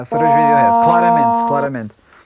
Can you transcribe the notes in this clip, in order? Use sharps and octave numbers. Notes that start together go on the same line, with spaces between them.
A#3